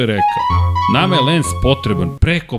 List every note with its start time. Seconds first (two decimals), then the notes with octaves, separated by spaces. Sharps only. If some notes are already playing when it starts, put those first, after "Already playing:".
0.18 G#5
0.28 A#5
0.39 B5
0.50 F2 C#6
0.75 B5
0.82 C#6
0.96 C#3
1.05 C#6
1.13 B5
1.44 F2 C#6
1.91 C#3